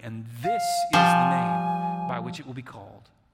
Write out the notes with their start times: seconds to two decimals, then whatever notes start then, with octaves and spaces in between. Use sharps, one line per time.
0.44 F5
0.93 F3 G3 G#5